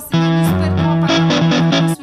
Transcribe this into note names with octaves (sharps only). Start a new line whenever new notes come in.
E3
F#2
E3
E3 C#4 E4
B3 D4
E3
B3 D4
E3 C#4 E4